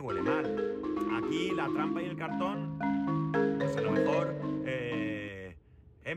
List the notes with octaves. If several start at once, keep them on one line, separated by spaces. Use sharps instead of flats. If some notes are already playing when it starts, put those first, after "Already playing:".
F4 G4
C4 D#4
A#4 C5
G#3 A4 B4
G#4 A#4
C4 D#4
D#4 F4
G#3 E4 F#4
E4 F#4
C4 D#4 F#4 G#4
G4 A4
D#3 E4 F#4
D#4 F4
G#3 C#4
E4
D#3
G#3 C#4
D#3
G#3 C#4
D#3 E4
G#3 C#4 G#4 A#4
D3 B4 C#5
A4 B4
G3 C4 D#4
A#4 C5
C#5
D3 C5 D5
G3 C4 D#4
D3
G3 C4 D#4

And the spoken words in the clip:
huele mal. Aquí la trampa y el cartón, pues a lo mejor es